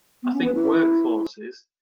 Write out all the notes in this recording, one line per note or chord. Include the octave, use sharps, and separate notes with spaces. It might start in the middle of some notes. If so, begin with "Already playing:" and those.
B3
C#4
B4
E4